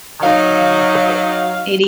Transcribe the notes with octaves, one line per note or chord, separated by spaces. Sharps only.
F#3 D#4 F5